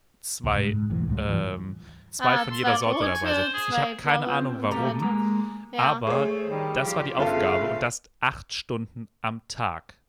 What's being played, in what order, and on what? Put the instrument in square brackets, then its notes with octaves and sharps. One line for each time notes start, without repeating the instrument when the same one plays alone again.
[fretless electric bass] E1 C#2
G#2
G#2
E1 B1 A2 E3
C#2 G#2 G3
D2 E3 F3
[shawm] A4
C6
D5
C#6
G#5
C5
G#4
[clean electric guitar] F4 C5
C4
B1 A3 G4 A4 A#5
G#3 A#3 A#5
[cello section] A3 [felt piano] G#4 C5 C#5
[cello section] D#3 [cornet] G3
[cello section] F3 G4
[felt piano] G1 F4 A4 [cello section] C#3 F5 [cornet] E5